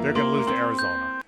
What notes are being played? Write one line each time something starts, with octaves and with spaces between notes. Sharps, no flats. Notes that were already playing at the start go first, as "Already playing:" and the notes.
Already playing: A#3 E4 F4
A#3 C6
A#3
C4 C6
G6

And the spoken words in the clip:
They're going to lose to Arizona.